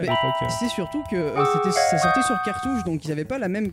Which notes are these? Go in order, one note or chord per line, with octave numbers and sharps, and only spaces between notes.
E5 G5 A#5 B5
G#4 F#5 G5 C#6 D6 E6
C#5 D#5 F5 F#5
F#5 C#6 D#6 G6